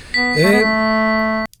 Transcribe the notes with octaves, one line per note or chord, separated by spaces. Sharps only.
B3 B6
A3
B3
A3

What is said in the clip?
Eh,